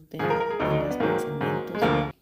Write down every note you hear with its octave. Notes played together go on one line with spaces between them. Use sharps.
G#2 F3 G#4
A#4
A#4
G#4
D2 D3 F#3 D#4
D#4
D4
B3
G#2 D#3 F#3 A#3
G#2 F#3
G#3
D2 D3 F3 A#3